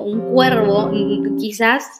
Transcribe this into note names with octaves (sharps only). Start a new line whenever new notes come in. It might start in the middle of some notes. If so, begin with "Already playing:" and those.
F3 C4 G4 A#4
G1
G3 C#4 E4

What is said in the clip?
un cuervo, quizás